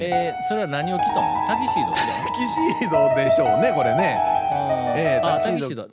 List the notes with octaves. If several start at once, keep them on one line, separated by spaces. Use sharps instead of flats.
F#5
G5
G#5
A#5
A5
B5
A5
A5
G#5
A5
A#5
B5
A#5
E5
D#5
E5
F#5
G5
G5
A5
G#5
G#5
G5
F#5
D#5
D5
E5
F#5